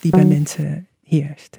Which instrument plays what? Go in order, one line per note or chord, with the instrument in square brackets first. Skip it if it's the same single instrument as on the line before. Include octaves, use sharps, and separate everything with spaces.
[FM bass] F#3